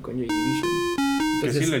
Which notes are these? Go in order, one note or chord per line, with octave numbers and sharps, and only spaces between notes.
D#4
F4
C#4
D#4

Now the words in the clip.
con Joy Division. que sí le